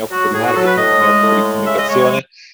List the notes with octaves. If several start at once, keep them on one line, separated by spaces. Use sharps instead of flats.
F#3 F#4
A2 G#4
F#4
F#3 A4
B4
A2 D#5
G#3
A2
G#3
C#3 E5
D#5
G#3 C#5
C#5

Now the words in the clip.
occupo di marketing, non mi occupo di comunicazione,